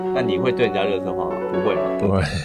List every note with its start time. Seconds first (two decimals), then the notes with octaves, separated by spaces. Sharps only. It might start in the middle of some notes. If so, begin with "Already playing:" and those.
Already playing: F#3 F#5
0.15 C#4
0.38 F#3
0.61 F#4
0.84 C#4
1.07 F#4
1.30 F#3 A4
1.41 B4
1.53 F#3 C#5
1.65 D5
1.76 C#4 E5